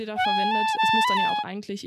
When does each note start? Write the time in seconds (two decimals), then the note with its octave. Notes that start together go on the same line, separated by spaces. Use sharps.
0.16 F#5
0.25 G#5
0.51 A5
0.73 G#5
0.77 A5
1.04 B5
1.17 A5
1.29 G#5